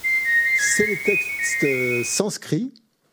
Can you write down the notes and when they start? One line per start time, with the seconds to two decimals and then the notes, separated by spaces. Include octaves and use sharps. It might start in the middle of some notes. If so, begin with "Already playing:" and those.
0.04 C7
0.25 A#6
0.44 C7
0.59 G#6
0.67 A#6
0.78 C7
0.87 C#7
1.01 C#7
1.07 D#7
1.28 C#7
1.39 A#6
1.49 C7
1.65 D#7
1.70 C#7
1.90 D#7